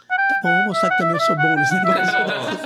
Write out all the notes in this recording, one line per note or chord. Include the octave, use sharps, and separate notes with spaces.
F#5
G5
F#5
E5
F#5
E5
D5
E5
F#5
G5
F#5
E5
F#5
F#5